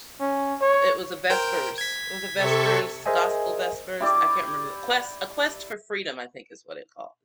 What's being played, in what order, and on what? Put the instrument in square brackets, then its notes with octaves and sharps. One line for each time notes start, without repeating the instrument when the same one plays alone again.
[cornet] C#4
C#5
[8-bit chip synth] A#4 C5 G5
G#6 B6
[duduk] C3 [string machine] A4 C#6
[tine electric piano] G#4 A#4 C5 D#5 E5 G#5
[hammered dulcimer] E4 G4 D5 D6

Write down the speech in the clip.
It was a Vespers. It was a Vespers gospel Vespers. I can't remember the quest. A quest for freedom, I think, is what it called.